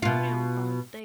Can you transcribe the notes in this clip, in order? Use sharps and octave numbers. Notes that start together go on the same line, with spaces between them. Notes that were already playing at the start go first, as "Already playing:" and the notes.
B2 F4